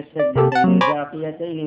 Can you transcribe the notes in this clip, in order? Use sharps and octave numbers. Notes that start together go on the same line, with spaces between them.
D5
C3 A#3 G4 A4
F#5 A5
F#3 A#3
C5 C#5 G#5 A#5 B5 D6